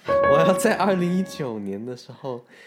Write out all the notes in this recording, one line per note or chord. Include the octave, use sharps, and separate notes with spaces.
C#5
C#5